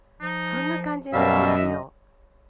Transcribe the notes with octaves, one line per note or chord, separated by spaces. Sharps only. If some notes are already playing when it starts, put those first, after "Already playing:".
F3 D#4
F#2 B2 G3 E5 F5
D#5